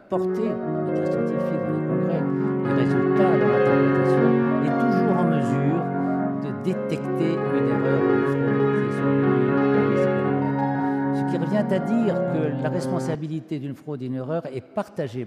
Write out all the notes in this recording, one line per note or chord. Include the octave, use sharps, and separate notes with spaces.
F#3 F#4
G#4
A#3
D#5
D#3 F5
D#5
D#3 C5
C#5
A#3 A#4
C#5
F#3
C5
D#3 F#4
F#3
C#3
G#3
C#3 G#4
G#4
C#3 F#4
F#4
G#3 F#4
G#4
G#3 G#4
C5
C#3 G#4
G#4
C#3 F#4
F#4
A#3 F#4
C#3
D#5
C#3 F5
F#3
A#3
C#3
C#3 F#5
F5
C#3 F5
D#5
G#3 D#5
G#3
G#3 C5
C#3
F#4
G#3 G#4
G#4
C#3
A#4
G#3 G#4
A#4
C#3 F#4
G#4
C#3
A#4
G#3 G#4
G#4
G#3
C#3
G#3 F#4
C#3
G#4
G#3 A#4
C#5
G#3
C#3 F#5
A#5
C#3
G#5
C#3 F#5
C#3
F3
A#3
C#3 F5
D#5
F3
C#5
C3 C5
C3
C3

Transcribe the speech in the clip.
porter les médias scientifiques dans les congrès, les résultats, leur interprétation, est toujours en mesure de détecter une erreur ou une fraude qui est survenue parmi ses collaborateurs. Ce qui revient à dire que la responsabilité d'une fraude et d'une erreur est partagée